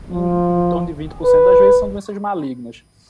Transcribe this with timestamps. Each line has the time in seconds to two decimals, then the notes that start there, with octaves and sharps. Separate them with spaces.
0.11 F3
1.24 B4